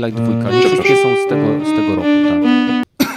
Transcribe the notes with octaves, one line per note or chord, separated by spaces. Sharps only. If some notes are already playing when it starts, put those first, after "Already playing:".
A#2
F#4
G4
D3
D#4
D4
B3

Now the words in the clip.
Light 2. Nie wszystkie są z tego, z tego roku, tak.